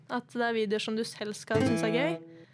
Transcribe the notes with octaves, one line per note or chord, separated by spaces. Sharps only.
D3
C4
E3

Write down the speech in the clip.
At det er videoer som du selv skal synes er gøy.